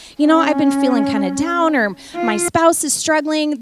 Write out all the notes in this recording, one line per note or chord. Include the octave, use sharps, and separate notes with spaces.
C#4
F4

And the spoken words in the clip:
you know, I've been feeling kind of down or my spouse is struggling.